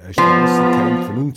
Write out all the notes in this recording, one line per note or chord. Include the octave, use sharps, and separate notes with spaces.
F3 B3